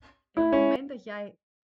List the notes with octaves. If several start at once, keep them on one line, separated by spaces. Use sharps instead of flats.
E4
C#4